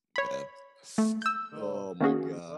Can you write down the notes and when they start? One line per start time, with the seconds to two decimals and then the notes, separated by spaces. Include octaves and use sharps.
0.16 C#5 B5
0.98 A3
1.22 E6 G6
2.00 D#3 A#3 C#4 F#4 G#4